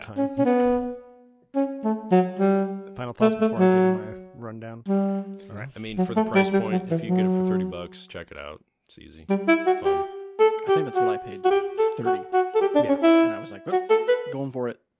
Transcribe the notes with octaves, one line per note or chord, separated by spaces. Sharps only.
C#4
C#4
B3
C#4
A3
F#3
G3
A3
A3
F#3
G3
F#3
A3
G3
G3
F#3
E3
F#3
G3
E4
F#4
G4
A4
G4
F#4
F#4
G4
A4
F#4
F#4
A4
G4
D4
C#4
E4
F#4
A4
B4